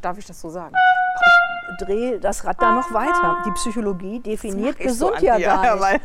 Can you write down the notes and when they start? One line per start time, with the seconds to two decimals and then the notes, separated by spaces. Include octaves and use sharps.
0.75 F#5
1.21 F5
2.60 F4
3.06 F4